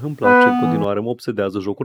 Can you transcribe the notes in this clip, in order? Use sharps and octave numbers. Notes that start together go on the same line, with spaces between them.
B3 B4
E3